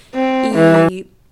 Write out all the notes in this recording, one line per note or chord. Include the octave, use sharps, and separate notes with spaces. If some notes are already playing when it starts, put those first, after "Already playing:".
C4
E3